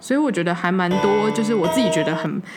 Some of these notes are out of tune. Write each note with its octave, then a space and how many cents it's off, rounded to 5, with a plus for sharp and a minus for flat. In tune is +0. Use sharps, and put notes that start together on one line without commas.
D3 +0 D4 +0 B4 +10
D#4 +45 A#4 +0 D#5 +45